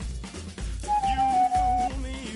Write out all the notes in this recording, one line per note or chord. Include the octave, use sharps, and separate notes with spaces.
G#5
G5
G5
F#5
F#5